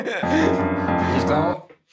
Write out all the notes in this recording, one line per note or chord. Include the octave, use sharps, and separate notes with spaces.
F2
F#2
G2
F2
F2
F#2
G2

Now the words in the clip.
Gustavo,